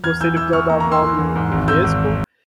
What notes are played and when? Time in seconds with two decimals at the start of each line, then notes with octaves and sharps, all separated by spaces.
0.04 E2 F6 G#6
0.21 E3 E6 G6
0.37 E3 E6 G6
0.53 E2 C#6 F6
0.69 A#3 A#5 C#6
0.80 A#5 C#6
0.86 A#3
0.92 C6 E6
1.02 E3
1.19 E2
1.36 G#2
1.52 G#1
1.68 G#1 E6 G6
1.84 G#1